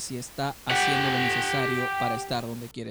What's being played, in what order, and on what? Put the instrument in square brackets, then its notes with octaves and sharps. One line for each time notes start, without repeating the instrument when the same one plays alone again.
[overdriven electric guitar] G4 F#5